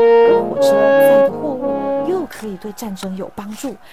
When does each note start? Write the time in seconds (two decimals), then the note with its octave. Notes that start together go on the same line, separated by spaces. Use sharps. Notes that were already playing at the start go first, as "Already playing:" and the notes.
Already playing: A#3 A#4
0.23 A#2 F3 G#3
0.57 D#2 C#3 A#3 C#4 C#5
0.92 D#2 D#3 G#3
1.25 G#2 D#3 A#3
1.60 G#2 F3 G#3 C#4 C#5
1.94 G#2 D#3 A#3